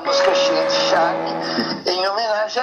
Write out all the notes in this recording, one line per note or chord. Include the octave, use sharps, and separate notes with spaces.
E2 C#5